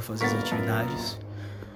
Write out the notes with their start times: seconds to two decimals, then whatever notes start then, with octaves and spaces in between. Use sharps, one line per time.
0.21 G1 A#3 B3 A#4 C#6 A6 B6
0.52 F#2 A#2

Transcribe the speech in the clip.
fazer as atividades.